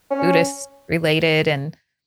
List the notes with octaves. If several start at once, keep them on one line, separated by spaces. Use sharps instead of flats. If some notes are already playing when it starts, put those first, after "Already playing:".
C#4